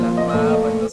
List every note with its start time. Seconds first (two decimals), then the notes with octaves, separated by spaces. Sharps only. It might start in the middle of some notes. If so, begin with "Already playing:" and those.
Already playing: A#2 F3 A#3
0.17 D#5
0.33 A#2 A3